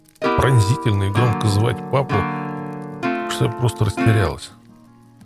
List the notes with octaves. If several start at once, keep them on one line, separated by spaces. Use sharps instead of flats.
B3 E4 G4 A#4 D#5
D3 F#3 A#3
D3 F#3 A#3
A3 C4 F4
A3 C4 F4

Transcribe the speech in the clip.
пронзительно и громко звать папу, что я просто растерялась.